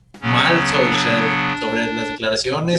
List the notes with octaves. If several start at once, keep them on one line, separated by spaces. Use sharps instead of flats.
C#3 F#3 B3 C#4
D4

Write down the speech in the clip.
mal sobre, las declaraciones.